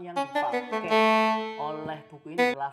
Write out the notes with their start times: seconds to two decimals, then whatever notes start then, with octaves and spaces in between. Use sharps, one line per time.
0.17 C#4
0.35 D4
0.53 B3
0.72 A3
0.91 A3
2.39 B3